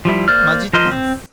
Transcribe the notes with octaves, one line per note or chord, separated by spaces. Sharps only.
F3 G3 E4
A#3 C5 D5 F6
F3 A#4 C5 D#5
C4